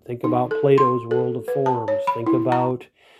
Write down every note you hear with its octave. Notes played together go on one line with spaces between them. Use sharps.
D#4
A4
C6
A4
B4
A5
C#5
B5
E4
A#5